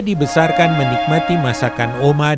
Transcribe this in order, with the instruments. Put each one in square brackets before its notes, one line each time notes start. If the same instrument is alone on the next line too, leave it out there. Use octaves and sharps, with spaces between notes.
[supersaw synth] C#4 D#4 G#5 [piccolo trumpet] F5